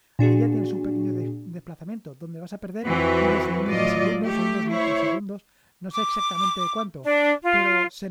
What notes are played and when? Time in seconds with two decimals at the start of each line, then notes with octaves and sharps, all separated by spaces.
0.19 A#2 D4 F#4 G#4
2.84 F2 E3 C4 F#4 B4
3.69 A2 F#3 F4 D5 D#5
4.20 A3 G4
4.72 E4 C5 C#5
5.91 D6
7.05 D4
7.42 F4